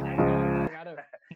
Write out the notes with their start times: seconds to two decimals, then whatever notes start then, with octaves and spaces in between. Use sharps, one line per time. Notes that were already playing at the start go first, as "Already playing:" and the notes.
Already playing: C#2 C#3 F3 G#3
0.18 C#2 C#3 F3 G#3